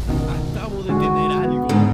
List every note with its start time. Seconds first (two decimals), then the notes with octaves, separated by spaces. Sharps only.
0.07 C#2 B2 D#3
0.89 D3 G#3 F#4
1.41 B3
1.69 G#2 D3